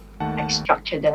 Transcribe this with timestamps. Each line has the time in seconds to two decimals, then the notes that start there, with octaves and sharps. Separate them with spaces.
0.20 D#2 D#3 A3 F#5 A5
0.38 F#5 A5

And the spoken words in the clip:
like structure them.